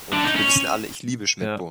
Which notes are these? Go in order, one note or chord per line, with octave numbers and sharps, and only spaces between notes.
D3
D#4
C#4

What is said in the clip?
Und wir wissen alle, ich liebe Schmetbo.